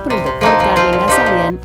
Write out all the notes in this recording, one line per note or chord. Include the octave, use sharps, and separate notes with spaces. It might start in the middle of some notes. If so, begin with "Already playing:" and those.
Already playing: G3
C3
C3
F3 A#3 D#4
F3
F3 C4 F4
A#2
F3 D#4 G4
A#2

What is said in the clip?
por el Dr. Carlen Gazarian